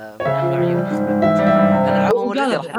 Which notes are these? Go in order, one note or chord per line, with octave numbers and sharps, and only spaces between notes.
C#5
C#3 E5
F3
F2
G3
G#2
G#2
E3 E5
G3
E5
G2
C3
G3